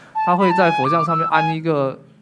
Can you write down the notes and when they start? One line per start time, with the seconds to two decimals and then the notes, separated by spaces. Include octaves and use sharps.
0.15 A5
0.39 B5
0.50 A5
0.62 G#5
0.84 D6
1.08 E6
1.31 G#5